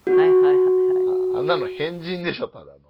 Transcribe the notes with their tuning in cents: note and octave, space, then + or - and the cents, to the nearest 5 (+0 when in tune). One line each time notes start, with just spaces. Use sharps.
F#4 +0